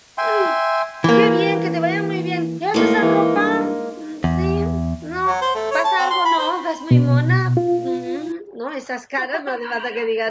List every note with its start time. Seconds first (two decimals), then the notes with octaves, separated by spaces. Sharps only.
0.18 E5 G5 G#5 C6
1.04 E3 A#3
2.74 A2 G#3 A#3 D#4
3.02 E3
3.36 G2
4.24 E2
5.27 F#3
5.41 C5
5.55 A3
5.71 C#5
5.84 A5
5.99 C4
6.10 C6
6.25 B5
6.38 C5
6.91 B2
7.57 F4